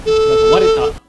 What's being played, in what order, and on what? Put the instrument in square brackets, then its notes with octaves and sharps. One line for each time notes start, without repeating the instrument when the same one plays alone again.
[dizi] A4